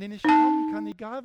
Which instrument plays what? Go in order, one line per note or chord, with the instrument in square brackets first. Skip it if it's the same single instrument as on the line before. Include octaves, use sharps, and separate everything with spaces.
[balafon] D#4 A5